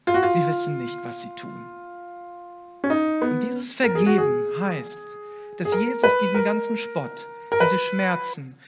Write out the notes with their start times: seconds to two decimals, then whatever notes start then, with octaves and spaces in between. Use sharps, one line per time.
0.07 F4
0.14 F#4
0.23 F4
2.84 C#4
2.90 D#4
3.22 B3
3.84 A#4
3.95 G#4
4.06 F#4
4.18 G#4
5.65 G#4
5.72 A#4
6.04 B4
6.35 A#4
7.52 A#4
7.60 B4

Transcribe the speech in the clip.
sie wissen nicht, was sie tun. Und dieses Vergeben heißt, dass Jesus diesen ganzen Spott, diese Schmerzen